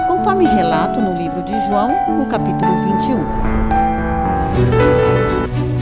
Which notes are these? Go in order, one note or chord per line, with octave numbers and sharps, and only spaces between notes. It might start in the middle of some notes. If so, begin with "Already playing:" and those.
Already playing: E4 F#5
A3
C#3 F#5
F#3 E5
C#4 F#5
C#4
C#4 G5
F#5
C#4
G5
A3
D3
A3 A5
F#2
A2
A2
E3 G5
E3
F#2
G3
A4
D4 B4
A4
G3
A4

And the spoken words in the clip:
Conforme relato no livro de João, no capítulo 21.